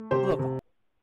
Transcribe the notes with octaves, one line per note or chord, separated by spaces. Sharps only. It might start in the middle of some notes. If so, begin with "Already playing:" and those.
Already playing: A3
C3 G4 C5
C3